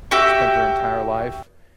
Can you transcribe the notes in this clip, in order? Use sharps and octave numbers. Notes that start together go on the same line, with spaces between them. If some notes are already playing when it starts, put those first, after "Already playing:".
F#4 G4 E5